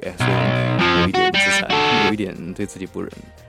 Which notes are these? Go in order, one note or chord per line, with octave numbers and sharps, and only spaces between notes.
B1
F2 F3
F#4
G3
F#4 A4